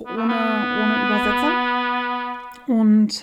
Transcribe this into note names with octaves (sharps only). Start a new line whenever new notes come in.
B3
A3
B3